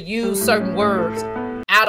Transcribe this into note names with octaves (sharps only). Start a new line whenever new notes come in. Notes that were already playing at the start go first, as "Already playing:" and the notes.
G3
A2
C#4
A2
A4
A4
B3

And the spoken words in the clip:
use certain words out